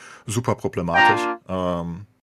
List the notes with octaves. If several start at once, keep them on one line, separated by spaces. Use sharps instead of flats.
A#3 D4 F4 G5 A#5